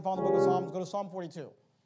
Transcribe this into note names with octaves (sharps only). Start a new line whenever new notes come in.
C#2 C#3 G3 C#4